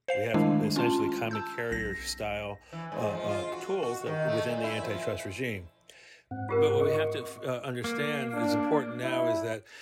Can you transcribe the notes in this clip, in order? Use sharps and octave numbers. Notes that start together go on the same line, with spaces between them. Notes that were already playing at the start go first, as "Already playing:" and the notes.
C5 F5 C7
D#3 G#3 A3 D4 E4
C#4 F4 A5 C6
A5 E6 G6
B1 A#6
E3
G#2
F3
F4
F#4
F#4
D#3
A3
A#2
E4
F3
G#2 C4 F#5
F4 G4 A#4
D#5 C#6
A#3
D4
E4